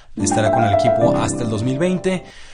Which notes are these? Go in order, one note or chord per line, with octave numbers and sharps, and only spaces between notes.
A2 G3 D4 F4
G5
E5
G5
F5
E5
E5
C3 E3 G3 D4 D5